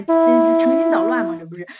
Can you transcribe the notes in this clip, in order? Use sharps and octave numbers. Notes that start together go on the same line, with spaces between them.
E4